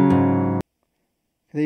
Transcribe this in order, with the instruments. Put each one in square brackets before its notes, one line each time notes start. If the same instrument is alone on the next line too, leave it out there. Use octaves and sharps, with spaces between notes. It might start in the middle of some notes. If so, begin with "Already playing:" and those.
Already playing: [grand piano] C#3 [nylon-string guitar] F#3
[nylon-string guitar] G#2